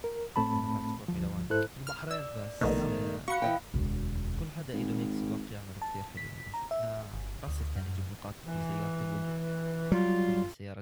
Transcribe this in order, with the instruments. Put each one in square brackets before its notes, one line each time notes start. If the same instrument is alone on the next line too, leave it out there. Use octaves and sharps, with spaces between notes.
[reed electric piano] A#4
A2 A3 C4 A5 B5
D2 F3
G#2 E4 A4 C5 F#6
[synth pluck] F6
[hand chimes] D5 [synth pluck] E6
[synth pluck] A#1 B2 [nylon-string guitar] D#3 A3
[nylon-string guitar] F#4 [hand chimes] F5 B5 F#6 [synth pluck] C#6 C#7
[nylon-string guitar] E3 D#5 G5
[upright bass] E1 D2
[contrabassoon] G#1
[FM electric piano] A5
B6
A#5
E5
G1
D2
F#2
[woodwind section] E3
[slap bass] F#3 G3 [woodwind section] F4